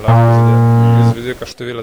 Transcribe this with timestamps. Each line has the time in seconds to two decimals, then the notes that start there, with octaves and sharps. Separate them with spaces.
0.08 A#2